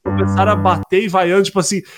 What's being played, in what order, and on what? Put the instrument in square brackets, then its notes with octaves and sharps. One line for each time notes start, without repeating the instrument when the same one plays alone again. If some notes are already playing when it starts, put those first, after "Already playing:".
[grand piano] G2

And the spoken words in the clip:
começaram a bater e vaiando, tipo assim,